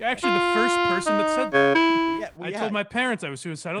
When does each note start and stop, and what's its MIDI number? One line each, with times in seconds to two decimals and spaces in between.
0.23 1.00 65
1.06 1.45 63
1.53 1.72 49
1.75 2.18 64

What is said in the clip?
You're actually the first person that said that. yeah, I told my parents I was suicidal.